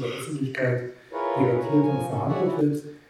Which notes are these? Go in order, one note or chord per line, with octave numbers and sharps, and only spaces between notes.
E4 F4 G#4 A#4 B4 C#5
A#4 C#5
F3 G#5
A#3 C#4 A4
F#4 G#4 C#5 D5 E5 F#5
E4 F#4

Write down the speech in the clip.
der Öffentlichkeit debattiert und verhandelt wird,